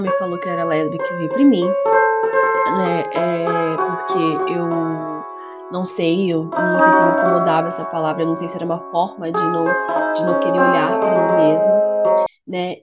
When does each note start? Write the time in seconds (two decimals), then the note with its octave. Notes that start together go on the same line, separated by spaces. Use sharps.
0.07 C#5
0.99 C5
1.30 C5
1.62 C#5
1.85 A4
1.92 C5
2.23 A4
2.33 C5
2.43 A4
2.54 C5
2.85 G#4
3.15 E4
3.47 G#4
3.78 F#4
4.09 F#4
4.39 F#4
4.71 E4
6.52 D#4 E4
6.74 C#4 D#4
6.92 F#4
7.02 E4
7.18 E4
7.25 F#4
9.34 G#4
9.66 C5
9.88 E4
9.96 D#4
10.27 C#4
10.57 C4
10.89 A3
11.02 G#3
11.15 F#3
11.29 G#3
12.05 F#3